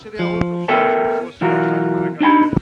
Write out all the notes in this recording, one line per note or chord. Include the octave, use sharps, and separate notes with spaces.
F3
B3 A4 A#4 E5 G5 A5
B1 E3 F4 F#4 A#4
D4 D#4 G#5 B5